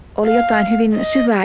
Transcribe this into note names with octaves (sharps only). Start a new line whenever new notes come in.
F5
D#5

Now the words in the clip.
oli jotain hyvin syvää